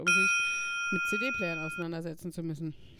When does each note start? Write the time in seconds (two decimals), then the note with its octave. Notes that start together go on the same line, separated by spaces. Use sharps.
0.07 F6 D#7